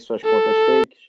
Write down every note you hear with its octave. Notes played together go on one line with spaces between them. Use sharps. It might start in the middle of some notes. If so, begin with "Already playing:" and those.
A4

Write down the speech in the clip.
suas contas fakes.